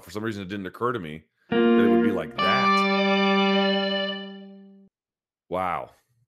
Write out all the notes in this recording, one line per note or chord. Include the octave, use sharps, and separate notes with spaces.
A#3 F4
G3 D5